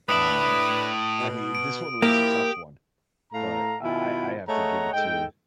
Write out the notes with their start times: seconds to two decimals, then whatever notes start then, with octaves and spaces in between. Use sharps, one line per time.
0.09 A2 D4 B4 E5 D#6 D7 F#7
1.20 B2
1.55 D7
2.02 A#2 F3 A#3 E4 G4
3.32 A2 A4 F5 A#5
3.81 B2 D#3 E4 F4 E5
4.48 A3 G#4 C#5 D#5 F#5 A#5
4.94 G#2 G#3 D#4 A4 G5